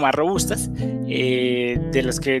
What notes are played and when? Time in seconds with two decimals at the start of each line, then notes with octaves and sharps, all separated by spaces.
0.36 B1 F#2 D#3 B3
0.78 B2 A3 C4
1.75 F#1 D3 E3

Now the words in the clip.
más robustas eh, de los que